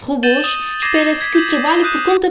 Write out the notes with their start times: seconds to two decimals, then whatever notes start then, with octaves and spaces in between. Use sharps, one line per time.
0.23 G6 A6 D#7 E7 F#7 G7
0.44 D#6 D#7
0.82 D6 G#6 A#6 C7 D#7 E7
1.21 G#6 B6
1.35 G6 F#7
1.83 D#6 F#6 G6 D#7 E7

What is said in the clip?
de robôs, espera-se que o trabalho por conta